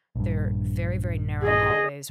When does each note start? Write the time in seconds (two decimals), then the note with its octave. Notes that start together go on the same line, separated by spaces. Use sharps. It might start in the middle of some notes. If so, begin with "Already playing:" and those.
0.15 A#1 G2
1.43 G#4 D#5